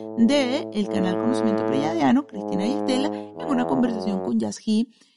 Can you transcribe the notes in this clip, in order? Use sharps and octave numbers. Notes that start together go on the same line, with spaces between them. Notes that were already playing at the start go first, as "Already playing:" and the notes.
Already playing: A2
A2
G#2
E2
F#2